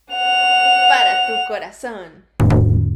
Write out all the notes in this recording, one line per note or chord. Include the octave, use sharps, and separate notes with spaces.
F#5 F7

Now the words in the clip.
para tu corazón.